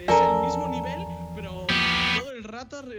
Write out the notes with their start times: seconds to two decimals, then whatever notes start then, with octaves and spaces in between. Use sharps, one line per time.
0.08 E2 F3 C#4 A4 A#4 D5 G#5 A#5
1.69 E2 F3 A#3 B3 G4